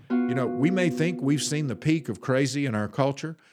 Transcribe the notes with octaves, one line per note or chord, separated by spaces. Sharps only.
B3 F4 F#4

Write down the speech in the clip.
You know, we may think we've seen the peak of crazy in our culture,